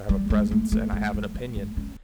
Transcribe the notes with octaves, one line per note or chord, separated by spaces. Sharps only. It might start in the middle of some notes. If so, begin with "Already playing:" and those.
G3
G#3
A3
A3
G#3
F#3
G3
G#3
C#4